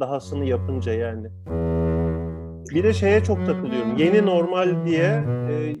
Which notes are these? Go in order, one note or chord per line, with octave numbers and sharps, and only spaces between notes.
F#2
E2
F#2
F#2
F#3
A3
F#3
E3
D3
B2